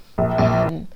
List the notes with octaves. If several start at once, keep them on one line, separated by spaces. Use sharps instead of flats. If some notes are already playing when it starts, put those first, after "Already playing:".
A#1
A#1